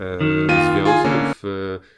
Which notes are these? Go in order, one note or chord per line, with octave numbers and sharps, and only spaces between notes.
D#3
D#2 F4 D#7
F4 G#4 G#5
D3 A#3 C#4